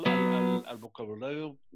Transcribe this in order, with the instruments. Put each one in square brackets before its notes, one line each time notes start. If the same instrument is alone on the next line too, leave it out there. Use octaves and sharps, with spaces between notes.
[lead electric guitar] F#3 B3